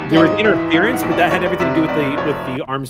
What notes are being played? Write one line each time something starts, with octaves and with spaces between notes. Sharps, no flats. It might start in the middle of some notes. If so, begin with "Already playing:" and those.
Already playing: D#2
G#2 D#5
E3 E5
G#2 F5
F#5
A#1
D5
F1 C#5
D5
C3 E5
D#5
F1 D5
F3 C#5